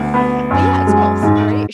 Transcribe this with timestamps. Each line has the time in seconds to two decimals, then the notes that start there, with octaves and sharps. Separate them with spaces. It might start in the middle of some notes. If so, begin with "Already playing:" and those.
Already playing: D2 B3
0.14 B3
0.51 F#2
0.87 G#3
1.23 G#2